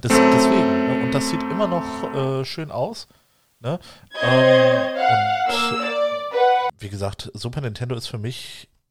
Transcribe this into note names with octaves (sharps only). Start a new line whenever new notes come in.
F#2 A3 C4
C4 C5 C#5 D#5 G#6
F5 F#5
A#3 E6
D5
B4 F#5